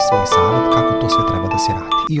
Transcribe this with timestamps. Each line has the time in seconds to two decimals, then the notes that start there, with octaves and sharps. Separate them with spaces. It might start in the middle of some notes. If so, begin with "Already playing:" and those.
Already playing: D5 G5
0.12 B4
0.32 A4 D6
0.52 E4
0.72 D6
1.12 D6
1.51 A5
1.92 D6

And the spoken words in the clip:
svoj savet kako to sve treba da se radi. I